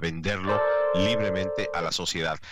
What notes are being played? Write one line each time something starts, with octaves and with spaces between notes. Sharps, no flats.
A4 A#4 C5 D5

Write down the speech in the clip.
venderlo libremente a la sociedad.